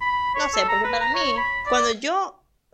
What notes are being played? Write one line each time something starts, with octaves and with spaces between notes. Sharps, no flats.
B5
C#5
A4
A#5
B4
A#5
C#5
B5
D5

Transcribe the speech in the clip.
No sé, porque para mí, cuando yo